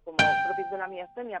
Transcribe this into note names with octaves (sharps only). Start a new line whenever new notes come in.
G5